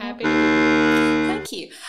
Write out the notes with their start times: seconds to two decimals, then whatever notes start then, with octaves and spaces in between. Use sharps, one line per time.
0.24 D#2